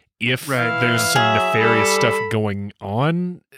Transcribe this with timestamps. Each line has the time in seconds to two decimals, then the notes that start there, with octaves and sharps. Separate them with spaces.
0.58 E3 E4 F5
1.16 F#3 G#4 E5
1.60 G3 A4 B5